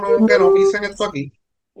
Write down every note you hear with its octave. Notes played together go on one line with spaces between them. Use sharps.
A#4
A3
B4
G4